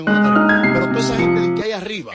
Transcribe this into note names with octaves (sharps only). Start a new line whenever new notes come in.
G#3 F#6
D#6
D#4 F6
G#6
C3 C7
C3
F3 C#7